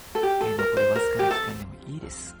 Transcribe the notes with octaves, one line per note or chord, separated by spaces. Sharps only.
A4
G4
A4
A#4
C5
A#4
G4
A4